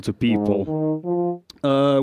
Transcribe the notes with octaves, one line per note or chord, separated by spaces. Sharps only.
G#2
D#3
F3